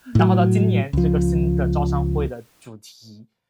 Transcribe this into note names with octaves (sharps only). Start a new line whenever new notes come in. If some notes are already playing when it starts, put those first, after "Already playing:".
A2 F#3
C#2 F3